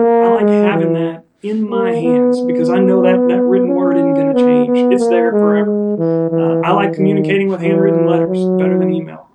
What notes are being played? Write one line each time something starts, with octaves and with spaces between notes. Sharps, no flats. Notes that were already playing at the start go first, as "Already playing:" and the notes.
Already playing: A#3
G#3
E3
A#3
B3
B3
C#4
B3
B3
A#3
G#3
G#3
E3
E3
E3
D#3
E3
F#3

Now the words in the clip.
I like having that in my hands because I know that that written word isn't going to change. It's there forever. Uh, I like communicating with handwritten letters better than email.